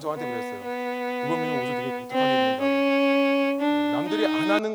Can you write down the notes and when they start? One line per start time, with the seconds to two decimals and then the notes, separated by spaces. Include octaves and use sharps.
0.15 B3
0.65 B3
2.12 C4
2.61 C#4
3.60 D4
4.09 D#4